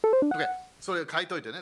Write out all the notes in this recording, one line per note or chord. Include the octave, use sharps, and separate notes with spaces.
A4
C5
D4
F#5